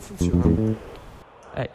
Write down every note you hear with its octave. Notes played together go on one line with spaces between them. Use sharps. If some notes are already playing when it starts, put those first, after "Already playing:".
F2
F2
E2 G#2
A2